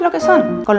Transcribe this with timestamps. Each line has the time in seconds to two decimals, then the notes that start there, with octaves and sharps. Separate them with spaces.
0.22 A#2 D#5
0.48 F3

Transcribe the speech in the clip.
lo que son? Con